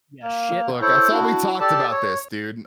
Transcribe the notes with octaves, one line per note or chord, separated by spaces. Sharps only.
A#3
E4 A4 C5 C#5
D4 E4 F#4
G4 A4 D5 A5
C#5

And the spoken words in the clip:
yeah shit. Look, on I my thought we talked about this, dude.